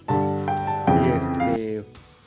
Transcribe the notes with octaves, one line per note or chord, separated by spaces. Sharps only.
G2 D3 G3 A5
G5
A5
F2 C#3 E3 G5
F5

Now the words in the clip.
Y este,